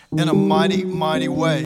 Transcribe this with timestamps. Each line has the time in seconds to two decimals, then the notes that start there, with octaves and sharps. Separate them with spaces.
0.12 D#3
0.33 G3
0.53 F#3
0.73 F#3
0.94 F#3
1.13 C4
1.34 D#3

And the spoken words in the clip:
in a mighty, mighty way.